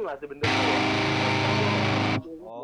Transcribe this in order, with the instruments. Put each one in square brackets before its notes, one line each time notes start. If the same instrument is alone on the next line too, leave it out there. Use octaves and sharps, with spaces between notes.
[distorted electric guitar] G#2 C3